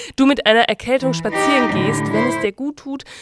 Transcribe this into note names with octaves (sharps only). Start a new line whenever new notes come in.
E3
D#4 G4
A2 D3
E4 C5